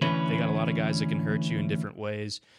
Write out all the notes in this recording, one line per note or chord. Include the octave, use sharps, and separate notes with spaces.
D2 E3 C#4 B4